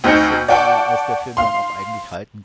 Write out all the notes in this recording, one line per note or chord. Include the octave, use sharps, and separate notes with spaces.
D2 C4 D#4 A5 G6 C#7
D5 F#5 G5 A5 C#6 D6
F5 C6